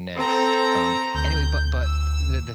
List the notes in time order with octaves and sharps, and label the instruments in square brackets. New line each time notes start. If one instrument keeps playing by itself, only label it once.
[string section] C4 A4 A#5
[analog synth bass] D2 [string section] G6
[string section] E6